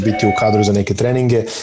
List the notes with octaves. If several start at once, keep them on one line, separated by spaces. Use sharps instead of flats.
C5
D5
F#5